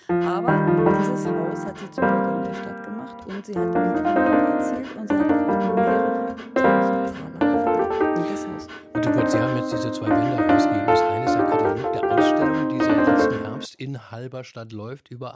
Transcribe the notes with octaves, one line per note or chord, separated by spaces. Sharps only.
F3
D#3 G3
F3
A3
D#3 G3
F3 A3
C4
G3 A#3
F3 A3
A#3 D4
D#4
F4
C4 D#4
D#4
A#3 D4
D4
D#4
A#3 D4
G3 A#3
A3
A#3
A3 C4
C4
G3 A#3
A#3 D4
A#3 D4
F4 A4
G4
A4
D#4 G4
D#4
D4
C4 D#4
C4 D#4
C4 D#4
D#4
D4 F4
D#4
D4 F4
F4 A4
D4 F4
D#4 G4
F4 A4
G4 A#4
F4 A4
G4
F4
D#4 G4
C4 D#4
D#4
D4
C4
A#3 D4
A3 C4